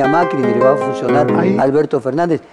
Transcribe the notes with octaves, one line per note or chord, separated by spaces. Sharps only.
G4
C5
G#3
C5
C4
B2
G#2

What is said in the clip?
a Macri ni le va a funcionar a Alberto Fernández.